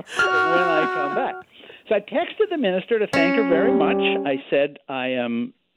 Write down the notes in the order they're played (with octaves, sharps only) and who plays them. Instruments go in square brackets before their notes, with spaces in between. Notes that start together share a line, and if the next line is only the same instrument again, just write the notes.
[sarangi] F#4 [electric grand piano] F6
[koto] C#4
[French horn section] G3 G4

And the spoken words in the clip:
for when I come back. So I texted the minister to thank her very much. I said I am